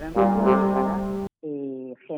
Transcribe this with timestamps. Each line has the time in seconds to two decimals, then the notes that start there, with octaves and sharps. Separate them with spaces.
0.16 A#2 G3
0.35 A3
0.45 C3 G3
0.74 C3